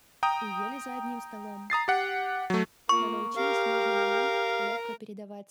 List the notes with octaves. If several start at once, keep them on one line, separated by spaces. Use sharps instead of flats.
G5 A#5 D#6
A#5 D#6 A6 C7
G4 F#5
F#3 A3
A#3 F4 C#6
G4 A#4 F5